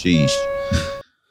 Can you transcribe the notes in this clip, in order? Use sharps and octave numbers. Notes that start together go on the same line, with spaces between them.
C#5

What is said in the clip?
się i iść.